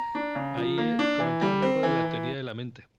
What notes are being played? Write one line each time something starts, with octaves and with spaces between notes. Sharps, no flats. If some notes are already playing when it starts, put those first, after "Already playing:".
Already playing: A#5
D4
C#3
F3
A#3
D4
E3
G3
C4
E3
E3